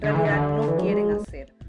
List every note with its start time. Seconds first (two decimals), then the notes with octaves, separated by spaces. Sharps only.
0.04 D3
0.14 E3
0.25 D3
0.68 E3
0.78 F#3
0.88 G#3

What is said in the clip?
realidad no quieren hacer,